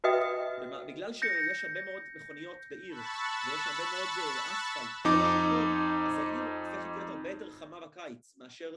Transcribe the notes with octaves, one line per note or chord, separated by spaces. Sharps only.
F#4 B4 D#5 E5 G5 D#6
G6 A#6 C#7
A5 B5 C#6 E6 F#6 A6
F2 D#4 D6